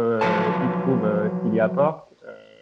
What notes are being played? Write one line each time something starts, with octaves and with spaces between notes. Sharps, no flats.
F3 F#3 B4 A5